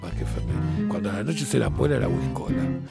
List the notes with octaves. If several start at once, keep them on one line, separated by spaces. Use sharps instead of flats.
A1
F2 B2 D#3
G#3
G1 D2
C#2 C3
F#1 C#3 F3 C4